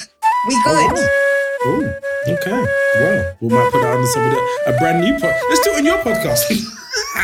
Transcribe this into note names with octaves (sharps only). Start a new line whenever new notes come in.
A5
B5
B5
B5
B4
C#5
B4
C#5
C#5
D5
C#5
B4
C#5
B4
B4
A4
B4
A4
B4
D5
F#5
E5
E5
B4
E5
E5
E5
D5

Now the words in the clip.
we oh, good. Oh, wow. Okay. Well, we might put that under somebody a brand new pod. Let's do it on your podcast.